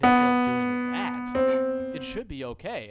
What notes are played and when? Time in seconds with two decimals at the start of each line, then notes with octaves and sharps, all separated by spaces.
0.03 B3
1.35 C4